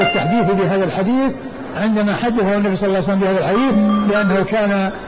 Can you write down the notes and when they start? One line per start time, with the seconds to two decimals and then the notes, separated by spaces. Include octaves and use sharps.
0.01 F5
3.55 D6
3.71 G#3
3.89 D6
4.16 F6
4.30 G#4